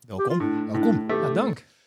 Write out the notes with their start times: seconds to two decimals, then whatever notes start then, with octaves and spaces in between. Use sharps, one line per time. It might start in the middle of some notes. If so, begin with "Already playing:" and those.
0.19 G4
0.30 F4
0.40 A2 D4
0.74 A2 D4
1.08 A3 G4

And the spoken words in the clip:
Welkom. Welkom. Ja, dank.